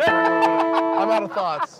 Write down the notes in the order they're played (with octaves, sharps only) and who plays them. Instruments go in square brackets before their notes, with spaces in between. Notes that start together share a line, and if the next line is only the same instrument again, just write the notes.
[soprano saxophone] E4 [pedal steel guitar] A4 A5 E6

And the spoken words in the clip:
what- what- I'm out of thoughts.